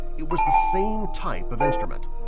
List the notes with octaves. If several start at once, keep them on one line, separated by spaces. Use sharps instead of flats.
B5
A5
G5
F#5 A5
E4 A4 C5 F#5 A5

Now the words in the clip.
It was the same type of instrument,